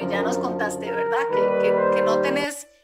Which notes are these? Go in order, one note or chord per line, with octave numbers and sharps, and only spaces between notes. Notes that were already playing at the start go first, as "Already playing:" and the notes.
Already playing: F#2 D3 F3 A#4
A#4
D#2 D#3 G3 B4
C5